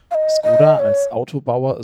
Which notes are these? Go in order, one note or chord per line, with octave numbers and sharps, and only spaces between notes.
F5
D#5
D#5
D#5
C#5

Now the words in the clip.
Skoda, als Autobauer